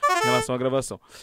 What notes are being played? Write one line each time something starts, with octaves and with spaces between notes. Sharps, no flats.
D5
F#4
F4
A4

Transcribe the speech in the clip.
em relação à gravação.